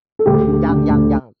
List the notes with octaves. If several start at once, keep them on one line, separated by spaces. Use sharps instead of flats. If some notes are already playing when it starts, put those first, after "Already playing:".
A4
D2 G4
D3
D3
D2